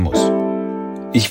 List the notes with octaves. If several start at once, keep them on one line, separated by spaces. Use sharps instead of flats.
G3 C4 E4 A4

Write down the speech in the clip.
muss. Ich